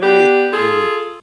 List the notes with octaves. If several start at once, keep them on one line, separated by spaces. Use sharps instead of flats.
B3 D4 G4
F4 G#4 A4